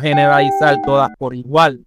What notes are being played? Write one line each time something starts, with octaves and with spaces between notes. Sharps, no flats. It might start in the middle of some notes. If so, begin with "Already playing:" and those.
D#4 G5
G4
D#4
A3 F#5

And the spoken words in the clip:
generalizar todas por igual.